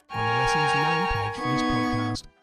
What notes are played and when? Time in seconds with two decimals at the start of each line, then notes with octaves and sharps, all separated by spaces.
0.14 A#4 G5 G#5 A#5 C#6 F6
1.35 B3 D#4 C#6 G#6